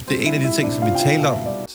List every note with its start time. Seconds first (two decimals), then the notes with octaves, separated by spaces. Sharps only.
0.08 G3 C4 C5
0.26 E4 E5
0.35 G3
0.44 E4 E5
0.63 C3 D4 D5
0.82 F4 F5
0.91 C3 G5
1.00 F4 F5
1.19 B2 F5
1.33 E5
1.46 G3 D5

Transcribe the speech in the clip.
det er en af de ting, som vi talte om